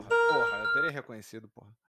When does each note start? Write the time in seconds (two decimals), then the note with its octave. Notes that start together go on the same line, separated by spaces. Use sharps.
0.11 A#4 F7
0.29 F6
0.47 F7
0.65 F6